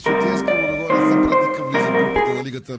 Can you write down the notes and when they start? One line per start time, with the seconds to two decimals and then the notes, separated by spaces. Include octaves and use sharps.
0.06 D2 C3 G3 A#4
0.48 D5
0.90 D2 C3 D#3 G3 C5
1.32 C5
1.74 F2 C3 G3 A#4
1.95 A#4
2.16 G#4